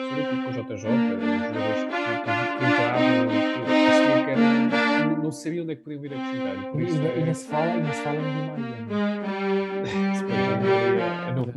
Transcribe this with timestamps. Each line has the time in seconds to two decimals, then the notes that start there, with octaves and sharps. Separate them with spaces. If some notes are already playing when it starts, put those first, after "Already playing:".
Already playing: C4
0.86 A#3 D4
1.22 A#3 D4
1.56 C4 D#4
1.91 D4 F4
2.26 D4 F4
2.61 D4 F4
2.96 C4 D#4
3.31 C4 D#4
3.66 C4 D#4
4.36 A#3 D4
4.71 A#3 D4
6.10 C4
6.80 C4
7.50 A#3 D4
7.85 A#3 D4
8.20 C4
8.55 A#3
8.90 G#3
9.25 G3
9.95 G3
10.29 G3
10.65 G3
10.99 F3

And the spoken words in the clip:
que foram com, com o JJ, jogadores que, que, que, entravam e que parecia que eram. não, não sabiam onde é que podiam vir acrescentar. E, e, e, é... ainda se fala, ainda se fala em Di Maria, não é? Depois é... Maria, no...